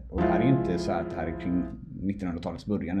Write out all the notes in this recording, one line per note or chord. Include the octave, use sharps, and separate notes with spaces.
F3 G#3 E4 F4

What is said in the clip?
Och det här är ju inte så att det här är kring 1900-talets början.